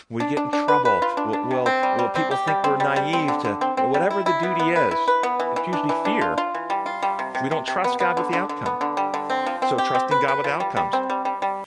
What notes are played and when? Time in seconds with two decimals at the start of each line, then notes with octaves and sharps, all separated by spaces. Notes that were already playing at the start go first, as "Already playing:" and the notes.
0.20 D4
0.37 D4
0.53 D4
0.68 B4
0.85 B4
1.02 F4
1.17 D4
1.33 D4
1.51 C3
1.66 C4
1.83 G3
1.99 G3
2.15 C4
2.31 G4
2.47 G3
2.64 C4
2.80 G3
2.96 G3
3.13 C4
3.28 D3
3.45 D3
3.61 C4
3.77 C4
3.94 G3
4.10 E4
4.26 E4
4.43 B3
4.59 B3
4.76 B4
4.91 E4
5.08 B4
5.23 B3
5.40 E3
5.56 E3
5.73 D4
5.89 E3
6.05 D4
6.21 F4
6.38 F4
6.54 E3
6.70 G3
6.86 F4
7.03 G3
7.19 C3
7.35 C3
7.51 C3
7.68 C3
7.84 B3
8.00 B3
8.17 D3
8.33 D3
8.49 D3
8.66 B3
8.81 D3
8.97 G3
9.14 D3
9.30 C4
9.46 F3
9.62 C4
9.78 G4
9.95 C4
10.11 B4
10.28 B4
10.44 F3
10.60 G3
10.77 G3
10.93 C4
11.10 G3
11.25 G3
11.42 G3